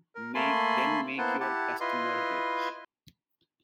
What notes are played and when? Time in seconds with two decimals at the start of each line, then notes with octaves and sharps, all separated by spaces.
0.15 A#4
0.35 A3 A#3 G#5 A5 B5 C6
1.18 A#3 B3 E4 C5 F#5 A5
1.40 E4 G4 F#5 A5
1.81 E4 F4 B4 D#5 C6